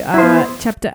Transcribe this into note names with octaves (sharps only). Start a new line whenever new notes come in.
B3 E4 C5